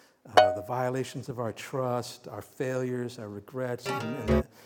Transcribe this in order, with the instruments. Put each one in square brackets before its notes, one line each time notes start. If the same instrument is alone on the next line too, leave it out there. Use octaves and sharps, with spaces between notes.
[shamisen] D#5 F#5
[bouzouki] G3 C#4
D#3
[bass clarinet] D2 [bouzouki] C#3 C#4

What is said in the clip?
uh, the violations of our trust, our failures, our regrets, and, and the,